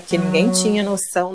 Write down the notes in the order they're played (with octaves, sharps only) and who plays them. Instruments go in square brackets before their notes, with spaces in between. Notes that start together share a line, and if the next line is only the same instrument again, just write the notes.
[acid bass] F#3